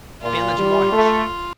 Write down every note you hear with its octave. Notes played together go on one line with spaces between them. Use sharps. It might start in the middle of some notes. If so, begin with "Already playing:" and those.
A#2 F4
G3
A3